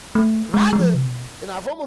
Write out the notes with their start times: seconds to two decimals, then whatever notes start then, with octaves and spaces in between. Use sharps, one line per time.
0.15 A3
0.54 G#3
0.73 G#3
0.79 F3
0.94 C3
1.05 B2